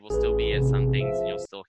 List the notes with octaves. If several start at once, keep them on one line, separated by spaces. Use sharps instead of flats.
A1 G#4 B4
C3
F3 E5